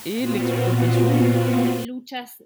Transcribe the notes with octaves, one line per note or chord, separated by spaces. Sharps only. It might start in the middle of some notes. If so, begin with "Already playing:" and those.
A#2 B3 C4 F4 F#4